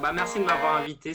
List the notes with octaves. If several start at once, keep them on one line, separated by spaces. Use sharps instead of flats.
G#3 A#3
C#3